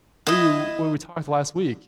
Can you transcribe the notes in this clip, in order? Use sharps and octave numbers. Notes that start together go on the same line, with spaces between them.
E4 D#5